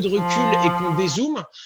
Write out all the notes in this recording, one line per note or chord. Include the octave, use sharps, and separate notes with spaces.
F3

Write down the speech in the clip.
de recul et qu'on dézoome,